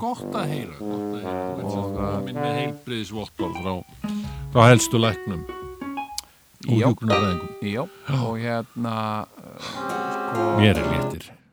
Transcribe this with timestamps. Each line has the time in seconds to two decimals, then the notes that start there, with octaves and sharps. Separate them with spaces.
0.18 G1
0.80 G#2
1.22 F#2
1.58 G2
2.35 D3
3.39 E4
3.55 G5
4.04 G#3
4.23 C#3
4.57 D2
4.76 E4
5.04 F#4
5.49 F#4
5.81 C#4
5.97 G#5
7.10 G4 D#5
9.74 C4 C#4 G4
9.89 G#3 F#4
10.35 F4
10.75 A2 C3 F3 G#3 C#4 D4